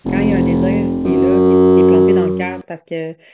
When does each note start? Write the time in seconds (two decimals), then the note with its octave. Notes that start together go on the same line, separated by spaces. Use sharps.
0.05 F1
1.05 F#2